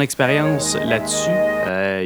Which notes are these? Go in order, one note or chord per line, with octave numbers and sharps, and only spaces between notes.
D#2 D#3 G#3 D#5
C#5
D#5
E5
D#5